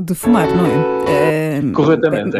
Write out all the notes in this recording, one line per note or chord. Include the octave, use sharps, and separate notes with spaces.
C#3 A3 C#4 E4 A4 C#5
A4
F#4
A4
F#4 B4
F#4 B4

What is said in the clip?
de fumar, não é? Corretamente.